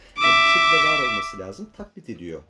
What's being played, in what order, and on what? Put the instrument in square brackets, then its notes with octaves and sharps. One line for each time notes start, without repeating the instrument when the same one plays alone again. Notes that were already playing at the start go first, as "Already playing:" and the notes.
[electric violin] E5 D6